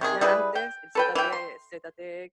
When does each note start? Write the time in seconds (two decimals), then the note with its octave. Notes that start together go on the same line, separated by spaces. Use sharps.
0.01 C3 D#3 G#4
0.21 G3 E4 G#4 B4
0.55 G5
0.95 A4 B4 G5
1.15 E3 G5
1.33 C6